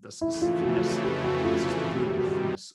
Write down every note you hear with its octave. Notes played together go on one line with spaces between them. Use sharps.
F2 C#3 E3 A3 E4
F4
F#4
F4
F#4
G4
F#4
F4
E2 C3 D#3 G3
F#4
G4
F#4
G4